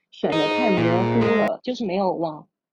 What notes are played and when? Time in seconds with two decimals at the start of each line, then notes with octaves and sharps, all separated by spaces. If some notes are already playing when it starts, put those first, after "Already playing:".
0.23 F#2
0.32 G#2 D#4
0.77 A#2
1.21 G#3